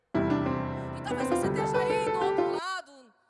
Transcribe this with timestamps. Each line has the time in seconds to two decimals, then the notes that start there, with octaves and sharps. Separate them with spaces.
0.14 F1 E2 C3 G3 E4
0.30 D4
0.46 C4
1.11 B3
1.20 C4
1.31 F4
1.42 D2 C3 G3
1.57 A4
1.74 B4
1.90 A4
2.07 A4
2.21 G4
2.38 F4